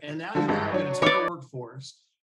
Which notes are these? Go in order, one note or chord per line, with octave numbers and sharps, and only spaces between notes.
D3 F3
G#1 G2 G#3
F#3 D4 C#5
D#4 B4 C#5 D5 D6